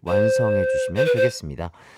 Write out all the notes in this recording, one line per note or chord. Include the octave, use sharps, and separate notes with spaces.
C5
C5
B4
C5